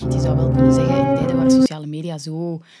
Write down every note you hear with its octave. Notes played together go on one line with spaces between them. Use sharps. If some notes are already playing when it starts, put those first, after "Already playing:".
Already playing: D2 C3
C4
C#4
C4